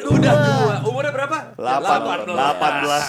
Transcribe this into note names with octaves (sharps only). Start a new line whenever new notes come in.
B2 D3 G3 C4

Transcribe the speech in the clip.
dua. Udah dua. Umurnya berapa? 8, 18